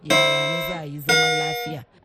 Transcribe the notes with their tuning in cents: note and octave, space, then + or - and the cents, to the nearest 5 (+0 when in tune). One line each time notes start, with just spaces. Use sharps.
E4 -10 C5 +15
A#4 +45 F5 +45